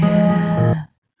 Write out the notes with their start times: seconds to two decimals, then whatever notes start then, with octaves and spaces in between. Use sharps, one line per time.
0.02 G#3
0.30 G#3
0.57 A#2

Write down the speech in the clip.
へえ。